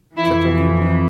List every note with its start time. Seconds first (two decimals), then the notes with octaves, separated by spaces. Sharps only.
0.17 F2 E3 E4